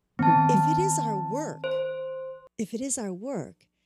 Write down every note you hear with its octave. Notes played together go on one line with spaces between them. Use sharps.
D#3 B3 C4 A5
C5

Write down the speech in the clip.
Mm-hmm. If it is our work, if it is our work,